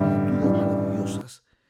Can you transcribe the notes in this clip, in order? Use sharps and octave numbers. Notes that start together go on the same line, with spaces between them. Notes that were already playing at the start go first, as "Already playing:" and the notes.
Already playing: A1 G2 D3 G3 E5
A1 G2 E3 G3